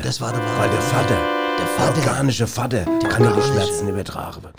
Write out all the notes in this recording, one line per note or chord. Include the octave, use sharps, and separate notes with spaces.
D4 F4 F#4 B4 C5 D5
E4
G#6
G#4
G#4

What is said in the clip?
das war der wahre Weil der Vater. Der Vater. Der organische Vater Der kann nur die organische. Schmerzen übertragen.